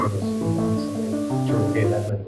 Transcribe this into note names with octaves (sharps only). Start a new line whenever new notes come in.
A3
E3
A3
D4
A3
D4
C3
D4
D4
F4